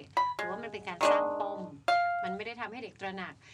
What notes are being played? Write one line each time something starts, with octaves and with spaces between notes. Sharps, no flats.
B5
G#3
D#3 G#3 D4
F5